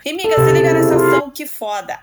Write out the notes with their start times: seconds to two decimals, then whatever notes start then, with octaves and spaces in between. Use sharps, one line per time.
0.24 A4
0.37 C3
0.50 C#3
0.72 E4
0.92 F4